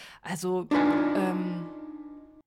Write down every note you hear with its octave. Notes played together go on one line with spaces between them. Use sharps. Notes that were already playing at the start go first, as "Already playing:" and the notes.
D4 D#4 F4 B4 G#5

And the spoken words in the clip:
Also ähm,